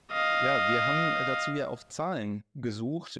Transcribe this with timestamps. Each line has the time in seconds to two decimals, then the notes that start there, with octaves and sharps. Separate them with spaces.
0.12 D#5 F5